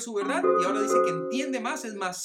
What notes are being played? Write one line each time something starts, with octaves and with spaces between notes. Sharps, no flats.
C#4 C#6
F#4 A4 C5 D#6
C#4 E6
F#4 A4 C5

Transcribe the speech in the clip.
su verdad y ahora dice que entiende más, es más